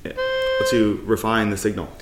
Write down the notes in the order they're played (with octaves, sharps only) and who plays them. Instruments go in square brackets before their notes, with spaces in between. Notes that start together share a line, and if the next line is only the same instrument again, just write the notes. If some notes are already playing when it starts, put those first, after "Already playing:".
[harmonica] C5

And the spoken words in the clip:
to refine the signal.